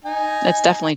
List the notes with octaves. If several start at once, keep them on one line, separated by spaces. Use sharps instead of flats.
D#4 G#5